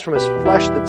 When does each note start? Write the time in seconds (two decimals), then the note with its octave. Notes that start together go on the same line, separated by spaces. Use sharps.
0.15 B2 G4 B4
0.36 E2
0.45 E4 G4
0.56 G3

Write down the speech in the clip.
from his flesh that